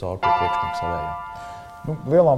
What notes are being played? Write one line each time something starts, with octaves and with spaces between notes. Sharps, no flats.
F5 A5 B5 D6